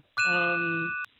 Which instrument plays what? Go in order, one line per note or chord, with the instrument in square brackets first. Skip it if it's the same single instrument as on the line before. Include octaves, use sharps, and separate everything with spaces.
[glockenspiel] D6 F#6 D#7 E7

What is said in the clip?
um,